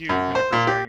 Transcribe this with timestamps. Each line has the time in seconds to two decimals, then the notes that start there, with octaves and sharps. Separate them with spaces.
0.09 F#2
0.35 C5
0.52 A#2
0.67 G4